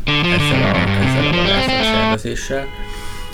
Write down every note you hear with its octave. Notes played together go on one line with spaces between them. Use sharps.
D3
F3
D3
C3
G2
F2
G2
C3
D3
F3
G3
C4
C4
A3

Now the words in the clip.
ezzel a, ezzel a vadászat szervezéssel.